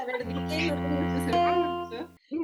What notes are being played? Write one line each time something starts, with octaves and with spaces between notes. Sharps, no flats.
F2
F4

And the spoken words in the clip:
a ver, di que no tienes que ser perfecto.